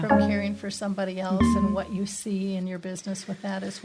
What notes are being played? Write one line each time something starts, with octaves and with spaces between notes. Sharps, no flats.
F#2 G#3 C#4 C#5
D#2 C6 A6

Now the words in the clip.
from caring for somebody else, and what you see in your business with that as